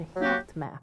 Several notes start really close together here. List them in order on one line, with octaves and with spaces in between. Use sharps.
F#3 A#3 G4 F#4